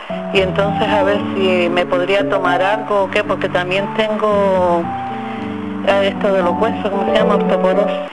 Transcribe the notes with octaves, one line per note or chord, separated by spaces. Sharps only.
F#3 E5
E2
G2 G5
G5
D4 A5
C#5
A2
A3
C#3
C#3
C#3 D5
E5
C#3 F#5
A5
C#4
G2
D3
D3
A3 A5
A3
F#2
F#2
B2 G5
A3
G2
G2
B3
F#3
G2 A5
C#4
A3 G5
D5
F#3 B4
A4
F#3 C#5
C#4 D5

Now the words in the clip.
Y entonces a ver si me podría tomar algo o qué, porque también tengo eh, esto de los huesos, ¿cómo se llama? Osteoporosis.